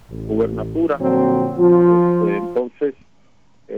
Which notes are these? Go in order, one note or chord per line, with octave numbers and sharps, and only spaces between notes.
A1
A#2 D3 F3 F#3 C4
F3 F4